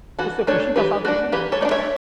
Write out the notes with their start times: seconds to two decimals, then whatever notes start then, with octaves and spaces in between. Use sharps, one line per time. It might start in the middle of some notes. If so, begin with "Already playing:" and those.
0.19 E3 F#4 A4
0.47 A3 D4 A4 C#5
0.76 E3 G4 B4
1.05 A3 D4 F#4 A4
1.32 E3 G4 B4
1.52 A4 C#5
1.61 A3 D5
1.65 D4
1.71 C#5 E5